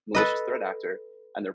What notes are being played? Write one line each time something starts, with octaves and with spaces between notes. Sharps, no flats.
A4 B4 D#5